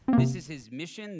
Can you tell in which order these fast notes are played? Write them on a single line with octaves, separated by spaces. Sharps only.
C4 A#3 C3